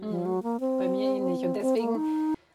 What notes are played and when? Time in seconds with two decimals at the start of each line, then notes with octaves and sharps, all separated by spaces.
0.09 F3
0.25 F#3
0.43 A#3
0.60 C4
1.61 C4
1.78 A#3
1.95 D#4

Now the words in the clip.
mhm. Bei mir ähnlich. Und deswegen,